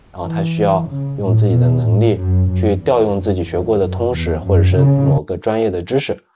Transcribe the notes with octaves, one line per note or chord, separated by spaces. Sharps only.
E3
C#3
A2
B2
A2
F#2
F#2
E2
F#2
E2
F#2
E2
F#2
C#3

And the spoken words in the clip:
然后他需要用自己的能力去调用自己学过的通识或者是某个专业的知识，